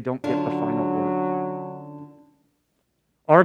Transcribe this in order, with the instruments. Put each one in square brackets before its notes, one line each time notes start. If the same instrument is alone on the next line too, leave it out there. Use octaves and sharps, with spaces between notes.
[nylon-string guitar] D3 C#4 F4 [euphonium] F#3 [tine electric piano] D4